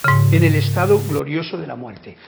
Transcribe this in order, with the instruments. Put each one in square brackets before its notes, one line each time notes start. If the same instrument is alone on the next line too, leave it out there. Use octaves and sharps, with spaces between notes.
[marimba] G#2 C#3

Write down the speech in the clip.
en el estado glorioso de la muerte.